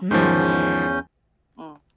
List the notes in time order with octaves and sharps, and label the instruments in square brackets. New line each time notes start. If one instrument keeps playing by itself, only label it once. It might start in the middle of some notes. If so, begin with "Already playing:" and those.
[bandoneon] E2 C#4 G6 [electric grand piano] G#2 D#3 F3